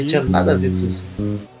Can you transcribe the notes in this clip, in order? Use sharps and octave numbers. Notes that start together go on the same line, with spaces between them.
F#2
G#2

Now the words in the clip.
não tinha nada a ver com o Silvio Santos.